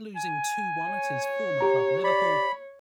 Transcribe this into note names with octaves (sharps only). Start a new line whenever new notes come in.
G#5
C#5
G4 A#5
D5 B5